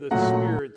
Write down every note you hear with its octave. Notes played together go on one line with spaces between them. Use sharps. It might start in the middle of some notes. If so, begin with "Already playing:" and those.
A#2 F#3 A3 F#5 A#5